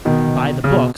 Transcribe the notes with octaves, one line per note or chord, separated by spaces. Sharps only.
B2 D#3
C#3
B2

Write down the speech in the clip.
buy the book.